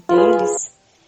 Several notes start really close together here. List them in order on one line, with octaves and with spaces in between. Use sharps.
F4 B4 G#4